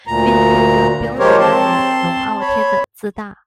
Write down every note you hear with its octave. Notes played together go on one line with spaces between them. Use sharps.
D2 A#2 A#5
F3 G#3 G4 A#4 C5 C#5
C4 A5 C6
C#5 B5